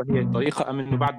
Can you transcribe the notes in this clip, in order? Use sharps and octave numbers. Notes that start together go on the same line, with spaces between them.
B2 F#3 A#3
B2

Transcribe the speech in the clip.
هي الطريقة أم أنه بعد